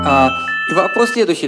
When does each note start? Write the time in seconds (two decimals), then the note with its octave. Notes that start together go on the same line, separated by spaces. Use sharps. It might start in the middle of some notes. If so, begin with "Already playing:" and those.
Already playing: F2 E6
0.09 E7
0.28 G7
0.48 A6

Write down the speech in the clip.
а, и вопрос следующий.